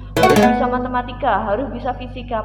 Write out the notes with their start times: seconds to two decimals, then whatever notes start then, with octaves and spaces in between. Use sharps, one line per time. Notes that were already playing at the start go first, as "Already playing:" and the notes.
0.17 E3
0.23 F#4
0.30 D3
0.36 G#3
0.43 B3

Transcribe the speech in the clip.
harus bisa matematika harus bisa fisika.